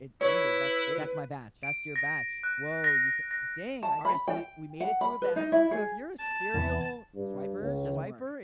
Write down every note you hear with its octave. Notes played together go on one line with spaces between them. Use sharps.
E4 B4 C#5
D7
A#6
F#6
A#6
A#6
A5
B5
G5
F#5
B5
B4
D#4
E4
G#4
A5
E2 C3 E3
G2
C#2